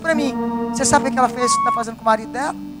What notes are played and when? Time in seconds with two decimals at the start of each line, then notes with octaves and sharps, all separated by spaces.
0.13 A#3 A#5
1.39 C#6